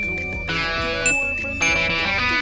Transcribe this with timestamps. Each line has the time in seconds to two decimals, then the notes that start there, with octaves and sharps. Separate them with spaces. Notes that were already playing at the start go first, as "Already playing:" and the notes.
Already playing: D7
0.49 E3
1.06 E7
1.61 E3 D7
1.76 E3
1.90 E3
2.05 G3
2.18 B3